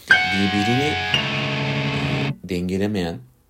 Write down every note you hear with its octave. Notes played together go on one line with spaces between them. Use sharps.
G#4 F#5 G6
C#2 A3 F7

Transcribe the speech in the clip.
Birbirini e, dengelemeyen,